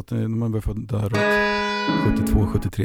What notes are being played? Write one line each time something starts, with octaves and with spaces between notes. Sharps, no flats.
G#3 B4
C#3 E3 A3